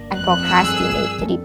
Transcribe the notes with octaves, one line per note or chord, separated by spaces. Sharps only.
F2 F#6
G#4 E6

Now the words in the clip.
and procrastinate jadi